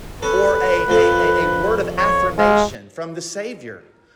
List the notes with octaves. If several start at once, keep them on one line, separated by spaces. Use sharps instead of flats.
C#4 A4 B4
F2 F3 A4
C#5
G#3 F5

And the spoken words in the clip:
or a, a, a, word of affirmation from the Savior.